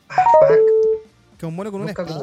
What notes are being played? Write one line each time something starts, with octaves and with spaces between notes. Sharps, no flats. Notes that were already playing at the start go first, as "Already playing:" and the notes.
F#5
A#5
D#5
C#5
A4